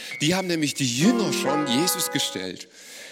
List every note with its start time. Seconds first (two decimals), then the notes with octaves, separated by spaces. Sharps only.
0.11 C7 C#7
1.01 G3 A#3 F4
1.44 B4 C#5 G#5 D#6